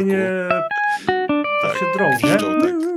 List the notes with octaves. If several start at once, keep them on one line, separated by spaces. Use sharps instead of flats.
E5
G#5
F#4
D4
D5
C5
G#5
D4
D#4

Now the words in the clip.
fajnie tak, się drą, gwiżdżą, nie? tak.